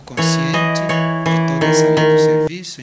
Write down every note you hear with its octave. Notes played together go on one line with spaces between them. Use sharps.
E3 C#5
E3 D#5
E3 C#5
E3
D#3
D#3